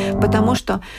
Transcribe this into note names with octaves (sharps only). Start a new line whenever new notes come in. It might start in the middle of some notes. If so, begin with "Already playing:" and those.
Already playing: G1 G2 G3
G1